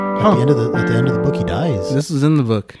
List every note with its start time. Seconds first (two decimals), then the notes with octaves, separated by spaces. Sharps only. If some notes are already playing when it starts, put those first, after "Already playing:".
Already playing: G3 B3 D4
0.16 A2
0.45 G3 B3 D4
0.74 A2 F3
1.03 G3 B3 D4
1.32 E3
1.62 G3 D4 A4